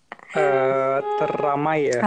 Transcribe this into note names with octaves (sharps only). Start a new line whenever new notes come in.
G4
G#4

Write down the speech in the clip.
Eh, teramai ya.